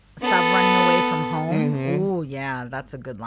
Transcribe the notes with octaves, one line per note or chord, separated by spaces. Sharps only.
B3 A4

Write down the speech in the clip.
stop running away from home. Oh yeah, that's a good line.